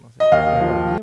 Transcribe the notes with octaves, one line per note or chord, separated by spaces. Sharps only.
D#5
D#2 F5
F3